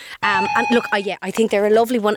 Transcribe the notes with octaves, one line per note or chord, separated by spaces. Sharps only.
A5
A5
G#5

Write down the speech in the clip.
Um, and look, I yeah, I think they're a lovely one.